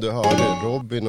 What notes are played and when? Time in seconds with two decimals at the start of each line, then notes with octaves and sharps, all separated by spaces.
0.23 G#4
0.31 D4
0.38 C#5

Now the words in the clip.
du hörde, Robin